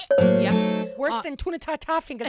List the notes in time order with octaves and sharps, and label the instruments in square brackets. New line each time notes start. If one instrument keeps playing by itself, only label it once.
[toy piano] C#5
[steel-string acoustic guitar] A2 F#3 A#3 [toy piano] C5
[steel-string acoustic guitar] F#3 A3 D#4 A4